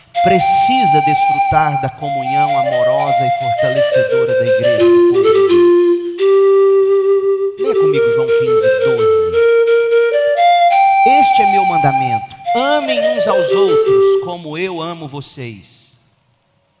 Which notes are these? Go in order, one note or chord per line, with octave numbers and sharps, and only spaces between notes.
F5
G5
F5
G5
F5
D5
D#5
G5
F5
F5
D#5
D5
C5
A#4
C5
C5
D5
F4
G4
A4
G4
F4
G4
G4
A4
G4
A#4
A#4
A4
C5
A#4
A4
A#4
A#4
A#4
D5
F5
G5
F5
F5
D#5
D5
D#5
D5
A#4
C5
G4
A4
G4